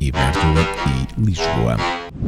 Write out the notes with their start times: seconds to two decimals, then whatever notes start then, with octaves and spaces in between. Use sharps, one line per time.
0.14 F#2
0.35 G2
0.55 G2
0.76 F2
1.37 E2
1.78 F2